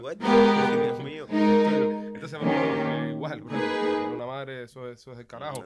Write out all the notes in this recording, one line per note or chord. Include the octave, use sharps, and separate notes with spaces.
G#3 B3 G4 A#4
G#3 D#4 A#4
D#3 A#3 C#4 G4
A#3 D#4 G#4 B4